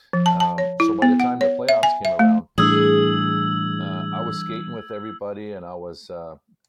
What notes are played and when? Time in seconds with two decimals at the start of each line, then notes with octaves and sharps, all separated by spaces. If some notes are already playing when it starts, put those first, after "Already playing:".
0.13 F3
0.26 A5
0.40 A5
0.58 C#5
0.80 E4
1.02 B3
1.20 F#5
1.41 C#5
1.69 E5
1.83 G#5
2.05 E5
2.19 A3
2.58 A2 E3 G3 D4 G#4 E6 G#6 F#7